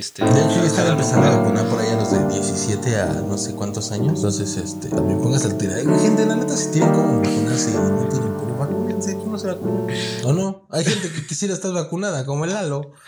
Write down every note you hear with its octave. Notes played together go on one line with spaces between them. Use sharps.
A2 A3 C4 D#4
A2 F#3 A#3 D4
G2 D3 G3 A#3 D4
A2 G3 A#3 D#4
G2 D#3 F#3
C3 D#3 F#3 A3
D3 F#3 A3 D#4
D#3 G3 A#3 D#4
G2 D3 A3 D4
G2 F#3 A3
A#2 F#3 A3